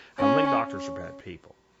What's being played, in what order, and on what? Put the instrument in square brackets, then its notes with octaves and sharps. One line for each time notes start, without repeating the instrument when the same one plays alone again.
[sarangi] C#4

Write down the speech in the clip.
I don't think doctors are bad people.